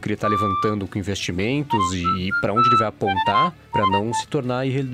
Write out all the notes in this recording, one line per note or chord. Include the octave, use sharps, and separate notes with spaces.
D6
A#5
C6
E6
F6
E6
G5
A5
A#5
C6
A#5
C6
A#5
A5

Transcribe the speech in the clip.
que ele tá levantando com investimentos e, e para onde ele vai apontar pra não se tornar